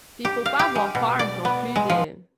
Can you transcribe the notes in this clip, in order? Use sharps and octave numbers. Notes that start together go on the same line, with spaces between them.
G4
F5
G4
G#3
B2
D5
B3
G#3
F3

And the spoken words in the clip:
Puis il ne faut pas avoir peur non plus de